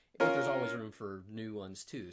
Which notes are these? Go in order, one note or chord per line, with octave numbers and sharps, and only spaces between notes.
C#4 F4 A#4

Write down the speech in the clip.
but there's always room for new ones too.